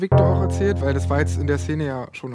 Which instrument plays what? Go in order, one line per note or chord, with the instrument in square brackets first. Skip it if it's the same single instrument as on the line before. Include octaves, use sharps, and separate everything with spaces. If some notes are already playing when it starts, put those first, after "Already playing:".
[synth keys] F2 [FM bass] C3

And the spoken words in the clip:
Victor auch erzählt? Weil das war jetzt in der Szene ja schon